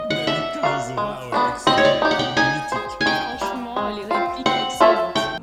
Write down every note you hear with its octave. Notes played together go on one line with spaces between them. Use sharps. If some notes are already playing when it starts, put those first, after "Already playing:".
Already playing: D#5
F#5
D4 E5
F#4 A#4 D5 F5
G#3
B3 D4 F#4
C4 D#5
C#5
D5
D#4 G4
F#5
G5
D#4 G#5
G#4 C5
G#5
D#3 G5
G3 A#3
G#3
C4 F4
C4 F#5
F4 A4 C#5 E5
A3 G5